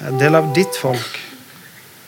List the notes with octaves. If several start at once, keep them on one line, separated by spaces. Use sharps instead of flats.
G4
B4
A#2 F3 B3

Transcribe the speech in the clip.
en del av ditt folk.